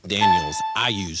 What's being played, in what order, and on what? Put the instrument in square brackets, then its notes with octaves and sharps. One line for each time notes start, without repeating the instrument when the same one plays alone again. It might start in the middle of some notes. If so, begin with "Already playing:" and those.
[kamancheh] A5